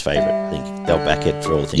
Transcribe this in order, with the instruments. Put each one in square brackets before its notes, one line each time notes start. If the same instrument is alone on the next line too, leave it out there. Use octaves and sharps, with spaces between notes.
[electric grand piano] G3 [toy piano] E5
[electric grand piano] D3 F#5
[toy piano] G4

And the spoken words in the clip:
favourite. I think they'll back it for all the things